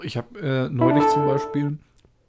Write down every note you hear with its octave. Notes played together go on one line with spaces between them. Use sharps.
E4
D4
A4